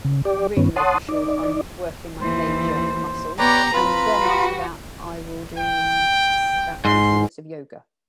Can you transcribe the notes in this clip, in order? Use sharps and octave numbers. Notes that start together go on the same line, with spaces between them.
C#3
G4 D5
G2 D#3 B3 C#4
C#5 F#5 A5 C6 D#6
D#4 D5
D#2 E3 C5
B3 G4 B4 C#5 D5 A#5
C4 F4 B4 A#5 B5
F#4 G4
G5
G#2 C6